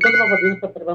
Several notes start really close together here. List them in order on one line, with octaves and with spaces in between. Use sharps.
C#7 F#6 C7